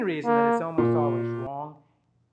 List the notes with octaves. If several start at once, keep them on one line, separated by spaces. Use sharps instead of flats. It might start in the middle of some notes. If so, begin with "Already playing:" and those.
A#3
A#2